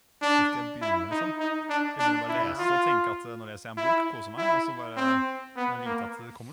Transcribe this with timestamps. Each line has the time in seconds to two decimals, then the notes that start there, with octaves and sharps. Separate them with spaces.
0.22 D4
0.81 E4
1.11 D#4
1.40 D#4
1.70 D4
1.99 D4
2.29 E4
2.59 F4
3.77 E4
4.37 E4
4.97 C4
5.56 B3
5.85 A#3